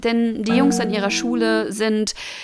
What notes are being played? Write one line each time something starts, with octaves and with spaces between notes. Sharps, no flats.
F#3 A#3 A#4 F#5
F#5
E4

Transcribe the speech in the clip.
Denn die Jungs an ihrer Schule sind